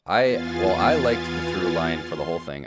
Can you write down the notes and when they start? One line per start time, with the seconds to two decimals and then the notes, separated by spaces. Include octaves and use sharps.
0.19 E2 B3 F4 F5 G#5 A6
1.90 C6